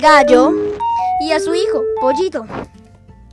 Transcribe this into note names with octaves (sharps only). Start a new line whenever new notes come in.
D5
D#4
G#4
A#5
F#5
G4
A4
A5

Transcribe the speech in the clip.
gallo, y a su hijo, Pollito.